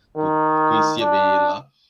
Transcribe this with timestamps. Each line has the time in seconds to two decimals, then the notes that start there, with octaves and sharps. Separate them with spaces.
0.17 D#3
1.00 D4